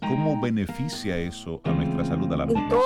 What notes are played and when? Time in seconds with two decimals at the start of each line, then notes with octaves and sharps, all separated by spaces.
0.02 G#3 D#4 G5 G#5 A#5
0.69 A#3
0.92 A2
1.65 C#3 E3 G#3 A3 C4 F4
2.55 G#3 D4 D5 A5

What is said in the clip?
¿Cómo beneficia eso a nuestra salud a largo plazo?